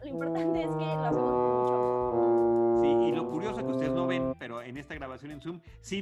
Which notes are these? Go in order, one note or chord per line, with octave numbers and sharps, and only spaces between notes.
E3
D#3
B2
A#2
B2
C3